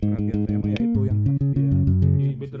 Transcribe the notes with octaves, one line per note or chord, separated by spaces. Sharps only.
G#2
G#2
G#2
G#2
G#2
A#3
G#2
G#2
C#3
C#3
C#3
F#2
F#2
C#3